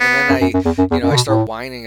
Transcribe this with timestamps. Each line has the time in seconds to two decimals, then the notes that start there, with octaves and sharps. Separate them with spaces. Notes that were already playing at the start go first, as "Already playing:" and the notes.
Already playing: B3
0.29 F#2
0.41 F#2
0.54 F#2
0.65 E2
0.78 F#2
0.91 E2
1.03 F#2
1.11 D3
1.15 B2
1.28 A2